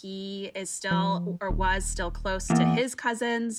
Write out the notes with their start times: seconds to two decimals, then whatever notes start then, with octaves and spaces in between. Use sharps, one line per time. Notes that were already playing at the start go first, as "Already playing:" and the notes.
0.91 F3
1.50 D#1
2.50 E2 A#3